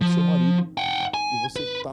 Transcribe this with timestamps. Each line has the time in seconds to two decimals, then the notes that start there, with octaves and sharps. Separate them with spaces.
0.01 F3
0.78 F#5 G5
1.14 G#5
1.56 B4